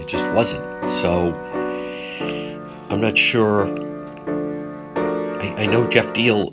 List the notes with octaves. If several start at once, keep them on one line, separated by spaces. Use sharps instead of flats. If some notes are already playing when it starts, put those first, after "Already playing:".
Already playing: F#3 B3
F#3 B3 D4 F#4
F#3 B3 D4 F#4
F#3 B3 D4 F#4
D3 F3 A3 D4
D3 F3 A3 D4
D3 F3 A3 D4
D3 F3 A3 D4
F3 A3 D4 F#4 A#4
F3 A3 D4 F#4 A#4